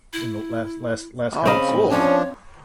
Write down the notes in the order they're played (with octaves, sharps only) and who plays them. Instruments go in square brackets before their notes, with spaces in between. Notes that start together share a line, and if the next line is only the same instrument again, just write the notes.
[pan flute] E4
[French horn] C#3 [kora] C4 D#5 F5 [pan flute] B5
[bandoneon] F3 D4 [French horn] C#4 [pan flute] C#5